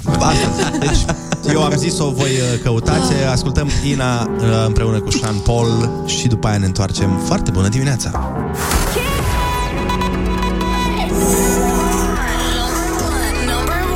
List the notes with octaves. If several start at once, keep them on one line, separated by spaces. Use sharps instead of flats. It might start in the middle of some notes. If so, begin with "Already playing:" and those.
A2 E3 B3 D4
E2 C3 F#3 A3 D4
E1 E2 B2 F#3
D2 C3 G3
E2 D3 G3
G2 E3 B3 E4
E1 D2 C3
F#2 F#3 C4
F#2 E3 G3 B3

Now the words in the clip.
Doar. Astăzi. Deci, eu am zis-o, voi uh, căutați, ascultăm Ina uh, împreună cu Sean Paul și după aia ne întoarcem. Foarte bună dimineața! Number